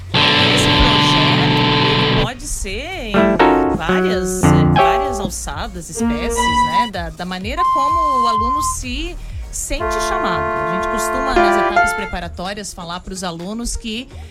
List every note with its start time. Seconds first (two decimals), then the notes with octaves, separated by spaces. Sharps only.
0.14 B1 D3
3.14 G3 A3 E4
3.39 C#4 D#4 F4 F#4 A4 A#4
3.89 F#3
4.43 F2 D3
4.76 G4 C#5 E5 G5 G#5
5.96 A#3
6.38 B5
7.58 C6
9.80 A3 F4
11.36 E4 F4 G4 D5
11.76 A4 F5